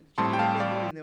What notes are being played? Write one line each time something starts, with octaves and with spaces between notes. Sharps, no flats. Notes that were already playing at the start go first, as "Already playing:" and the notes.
A2 G3 C4 A5 C6
G5
F5 A5
D5 F5